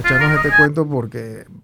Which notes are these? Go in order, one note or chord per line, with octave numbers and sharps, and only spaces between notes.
F4
A#4
D#5
G#5